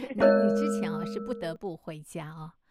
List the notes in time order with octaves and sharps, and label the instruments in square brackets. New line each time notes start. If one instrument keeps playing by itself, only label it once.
[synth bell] G#3 A#4 E6 [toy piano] E4 C#5 D#5